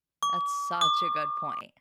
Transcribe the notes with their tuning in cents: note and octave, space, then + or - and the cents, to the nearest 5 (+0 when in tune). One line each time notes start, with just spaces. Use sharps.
D6 -45
D6 +45